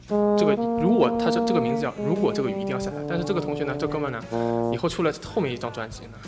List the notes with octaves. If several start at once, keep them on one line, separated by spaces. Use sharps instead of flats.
G#3
A#3
G#3
G3
D3
A#2